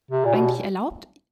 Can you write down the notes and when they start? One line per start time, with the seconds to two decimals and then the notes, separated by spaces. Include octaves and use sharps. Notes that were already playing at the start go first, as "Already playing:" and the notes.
0.11 C3
0.25 A#2
0.34 B2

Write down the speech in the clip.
eigentlich erlaubt.